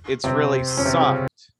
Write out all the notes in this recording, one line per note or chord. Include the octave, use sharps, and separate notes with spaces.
C3 C4
C#4
C3 C4
C#3 C#4